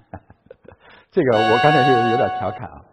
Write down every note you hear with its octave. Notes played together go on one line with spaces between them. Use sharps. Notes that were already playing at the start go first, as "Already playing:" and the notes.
C#5 F#5